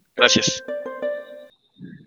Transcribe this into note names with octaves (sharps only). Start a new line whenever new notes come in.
C5
D5
C5
D5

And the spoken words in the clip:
Gracias.